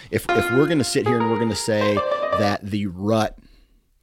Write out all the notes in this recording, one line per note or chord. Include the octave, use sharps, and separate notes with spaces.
F4
G#4
A#4
C5
D5
D5
D#5
D5